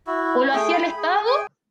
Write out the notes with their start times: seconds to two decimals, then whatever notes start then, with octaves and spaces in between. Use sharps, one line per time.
0.07 E4 F#4
0.54 A3 G#4 G5
0.74 B5
0.97 G#4
1.27 G#4 G5 G#5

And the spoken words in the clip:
o lo hacía el Estado